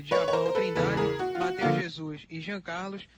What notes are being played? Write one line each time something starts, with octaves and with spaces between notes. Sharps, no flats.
B4 C#5
C#5
A#4 C5
C5
A4 B4
E2 C#3 E3 A4 B4
G#4 A#4
F#4
F4
F#4
D3 F3 A#3 F4